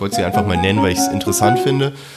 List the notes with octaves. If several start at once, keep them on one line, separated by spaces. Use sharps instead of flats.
B3 F5
G#3 F#5
B3 G#5
C#4 A#5
C#4 F#5
F4
F4 F#5
F#4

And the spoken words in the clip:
wollte sie einfach mal nennen, weil ich es interessant finde,